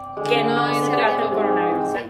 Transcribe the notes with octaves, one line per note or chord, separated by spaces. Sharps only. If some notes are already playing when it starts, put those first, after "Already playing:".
Already playing: C4 D5
D3 G#3
D5
C3 G#4
G#2 C4
C4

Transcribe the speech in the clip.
que Que no no se trate el coronavirus. O sea, Sí.